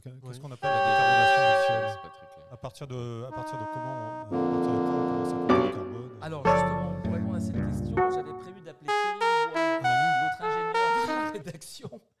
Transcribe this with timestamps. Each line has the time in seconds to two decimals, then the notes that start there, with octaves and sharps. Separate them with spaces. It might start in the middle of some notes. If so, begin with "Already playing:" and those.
0.63 G4 C#5
3.30 D#4
4.31 F2 D3 A#3
5.49 B1 G2 D6
6.45 F#1 F3 A4 C#5 D5
7.05 F#2 A2
7.54 C#2 G2 A#2
7.97 F#4
8.88 G#4
9.21 A#4
9.55 E4
9.84 F#5
10.42 A4
10.74 A#4
11.08 D#4